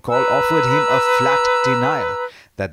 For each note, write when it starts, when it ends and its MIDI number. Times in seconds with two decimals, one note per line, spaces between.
0.09 2.23 71
0.09 2.23 82
0.09 2.23 88